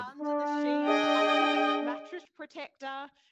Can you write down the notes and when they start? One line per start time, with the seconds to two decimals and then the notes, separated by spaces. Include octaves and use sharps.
0.20 D4
0.86 G#4 D#5 G5